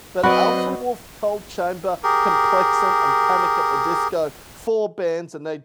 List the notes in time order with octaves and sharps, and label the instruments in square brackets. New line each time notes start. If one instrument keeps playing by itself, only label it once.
[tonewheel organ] F#3 C4 [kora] F#4 D5 [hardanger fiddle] B4 D#5 [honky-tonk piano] B5
[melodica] G4 G#4 A#4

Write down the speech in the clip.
But Alpha Wolf, Coal Chamber, Complexant, and Panic at the Disco, four bands I need